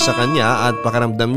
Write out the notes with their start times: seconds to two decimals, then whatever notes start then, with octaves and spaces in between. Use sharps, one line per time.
0.01 E4 C#6 D7 E7